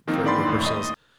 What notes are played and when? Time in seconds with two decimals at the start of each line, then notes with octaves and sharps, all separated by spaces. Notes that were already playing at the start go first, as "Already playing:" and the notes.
0.08 D#3 F3 A#3 C4 D#4 F4
0.24 D3 E3 D5 B5 C6 A6
0.47 D#2 A2 A3
0.65 D#5 D#6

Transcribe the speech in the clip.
for rehearsals,